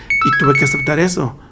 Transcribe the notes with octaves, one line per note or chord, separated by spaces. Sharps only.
C#7
E6
G#6
E6
C#7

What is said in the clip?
y tuve que aceptar eso.